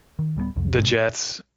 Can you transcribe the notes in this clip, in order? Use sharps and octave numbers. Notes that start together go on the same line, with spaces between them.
D#3
D1 G3 G#3 B3
C2 F2
G1 G#2 C3